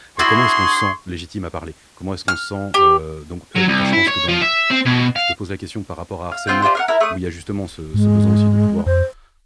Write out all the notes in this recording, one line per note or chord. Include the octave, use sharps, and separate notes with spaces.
D4 E4 F#4 G#4 C6 C#6
F6
G4
F#3
C2
E4
C#5
F3
E5
C4
B2
F5
F5
C4 F4 F#5 G5
D4 F4 G4 C5
A#4 F5 F#5
E4 A#4
A3 D#6
G#2 G#3
F2 C5